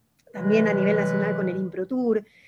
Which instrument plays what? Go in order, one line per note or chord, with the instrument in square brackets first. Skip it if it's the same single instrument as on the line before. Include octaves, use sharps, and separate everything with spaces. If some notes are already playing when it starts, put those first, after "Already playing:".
[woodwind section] C3 E3 F#3 G#3 B4